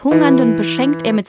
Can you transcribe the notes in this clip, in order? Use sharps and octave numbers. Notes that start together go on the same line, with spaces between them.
E3